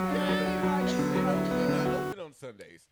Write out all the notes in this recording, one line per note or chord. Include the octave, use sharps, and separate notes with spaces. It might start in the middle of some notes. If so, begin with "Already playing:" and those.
Already playing: F#3 F#4
D4
F#3
F#4
F#3
B3
D3
F#3
E4
B3
D3
F#4